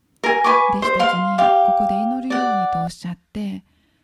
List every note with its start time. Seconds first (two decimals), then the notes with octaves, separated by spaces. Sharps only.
0.24 A#4 G#5
0.44 B4 G#5 C#6 D6
0.82 C5
0.99 F5 C6
1.38 G4 F5
2.30 D5 F#5